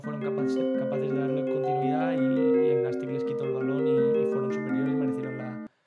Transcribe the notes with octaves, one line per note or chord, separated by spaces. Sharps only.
A3
G4
C4
C5
A3
G4
C4
C5
G4
F#5
C4
C5
C4
A#4
F#4
D5
C4
A#4
A3
G4
C4
A#4
A3
G4
A3
D#4
C4
A4
A3
D#4
A3